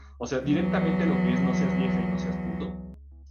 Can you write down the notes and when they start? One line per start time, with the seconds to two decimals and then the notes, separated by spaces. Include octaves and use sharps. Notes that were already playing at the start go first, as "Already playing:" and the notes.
0.45 E2 F#3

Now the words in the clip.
o sea, directamente lo que es no seas vieja y no seas puto,